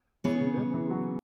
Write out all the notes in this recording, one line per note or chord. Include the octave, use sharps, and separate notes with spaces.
E3 B3 G#4 C#5
C#3
C#3
E3
F#3